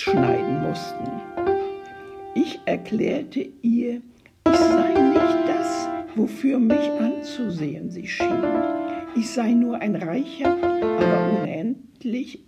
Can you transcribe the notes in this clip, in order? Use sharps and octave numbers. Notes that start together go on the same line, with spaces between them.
G4
F4
G4
F4
G4
E4
F4
E4
F4
G4
E4
F4
D4
F4
E4
D4
E4
F4
F4
A3
F3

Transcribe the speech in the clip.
schneiden mussten. Ich erklärte ihr, ich sei nicht das, wofür mich anzusehen sie schien. Ich sei nur ein reicher, aber unendlich